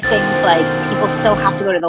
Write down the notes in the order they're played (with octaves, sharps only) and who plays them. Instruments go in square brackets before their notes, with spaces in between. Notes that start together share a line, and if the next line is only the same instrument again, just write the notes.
[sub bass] A#1 [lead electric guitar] B2 D#3 [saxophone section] D3 F3 C4 [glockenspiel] A6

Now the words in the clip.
things like people still have to go to the